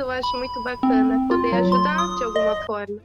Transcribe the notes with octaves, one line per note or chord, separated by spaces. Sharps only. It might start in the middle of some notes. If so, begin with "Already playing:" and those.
B5
C4
F4
F#3
C6
D#6
D#5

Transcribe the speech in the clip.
eu acho muito bacana poder ajudar de alguma forma.